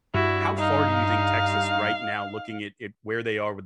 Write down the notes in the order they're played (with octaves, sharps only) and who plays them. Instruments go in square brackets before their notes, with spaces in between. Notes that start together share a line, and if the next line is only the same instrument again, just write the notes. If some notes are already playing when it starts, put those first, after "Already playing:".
[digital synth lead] G2 [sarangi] E4 [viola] F#4
[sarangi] D#4 [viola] F5